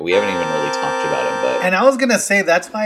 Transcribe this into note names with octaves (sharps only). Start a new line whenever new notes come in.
C4 A#4 A5 D6 G6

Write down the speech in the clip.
We haven't even really talked about him, but And I was gonna say that's why